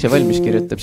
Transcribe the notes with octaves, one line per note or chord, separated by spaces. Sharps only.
F#3
F3